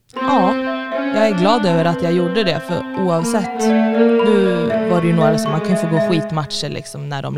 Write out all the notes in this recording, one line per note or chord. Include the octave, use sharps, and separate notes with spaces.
C4 C6
G5
E5
C#4 E5
E5
D4
E5
C4 A5
B4
B4
E5
A5
A5
A#3 B5
F#5
A3
D5
A#3 D5
B5
D5
A3 E5
C#6
E5
G#3 C#6
E5
E5